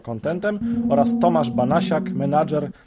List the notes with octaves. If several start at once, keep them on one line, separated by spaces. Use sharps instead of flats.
G#3
A#3
B3
B3
A#3
G3
F#3